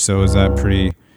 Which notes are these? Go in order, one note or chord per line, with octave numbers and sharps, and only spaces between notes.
C#2 G2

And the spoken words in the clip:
So was that pretty